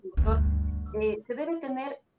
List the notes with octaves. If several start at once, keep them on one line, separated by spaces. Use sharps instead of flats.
D2 G2